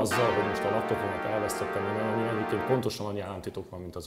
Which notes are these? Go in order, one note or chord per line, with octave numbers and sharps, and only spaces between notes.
F#3 A3 A#3 D#4 F4 G4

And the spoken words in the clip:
azzal, hogy most a laptopomat elvesztettem, mondom, ami egyébként pontosan annyi államtitok van, mint az